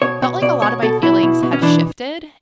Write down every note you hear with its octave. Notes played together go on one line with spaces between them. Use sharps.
B2 C#5
B2 C#5
B2 D5
B2 C#5
B2 A4
B2 E4
B2
B2
C#4
E3 D4